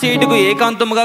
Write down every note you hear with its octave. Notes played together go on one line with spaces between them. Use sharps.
D#3
D3
C#4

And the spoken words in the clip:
చేయుటకు ఏకాంతముగా